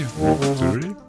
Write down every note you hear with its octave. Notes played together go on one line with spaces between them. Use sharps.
D#2 D#3
C#3
C3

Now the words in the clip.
Mmh, c'est joli.